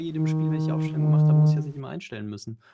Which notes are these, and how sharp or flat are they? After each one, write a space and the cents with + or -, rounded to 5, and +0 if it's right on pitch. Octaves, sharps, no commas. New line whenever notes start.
D#3 +15
D#3 -35